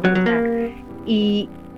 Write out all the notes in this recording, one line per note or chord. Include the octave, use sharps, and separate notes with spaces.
F#3
F#3
A#3